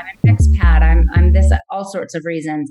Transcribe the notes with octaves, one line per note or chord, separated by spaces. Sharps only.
G#2
D2
A#1
D2